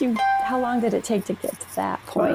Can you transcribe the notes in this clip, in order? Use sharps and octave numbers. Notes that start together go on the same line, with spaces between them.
G5 C6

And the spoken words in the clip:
you? How long did it take to get to that point?